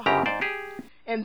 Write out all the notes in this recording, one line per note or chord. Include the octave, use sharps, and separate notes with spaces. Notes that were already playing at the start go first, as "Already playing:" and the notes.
G1 F#2 C#3 E4 G4 A#5
G#2 C5 D5
G4 G#4